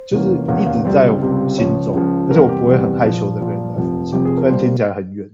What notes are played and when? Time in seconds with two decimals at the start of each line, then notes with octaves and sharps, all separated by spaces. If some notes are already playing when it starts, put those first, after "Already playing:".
Already playing: C5
0.12 F1 E2 E3 A#3 C#4
0.48 F1 E2 E3 A#3 C#4 F5
0.67 F5
0.85 C#2 C3 G3 C4
1.22 C#2 C3 G3 C4
1.58 C#2 C#3 F3 C#5
1.94 C#2 C#3 F3
2.31 E2 C3 G3 A#4
2.49 G4
2.67 E2 C3 G3
3.04 A#1 A#2 F3
3.41 A#1 A#2 F3
3.76 F1 F2 C3 F3
4.13 F1 F2 C3 F3 G4
4.25 G#4
4.37 A#4
4.49 C3 G3 A#3 C5